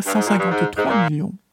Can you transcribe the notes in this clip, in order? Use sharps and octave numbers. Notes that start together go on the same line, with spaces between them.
G2
G#2
A#2
G2
G#2
G#2
C3
A#2